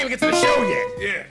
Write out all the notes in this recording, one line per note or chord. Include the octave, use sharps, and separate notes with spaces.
D#4
F4
B4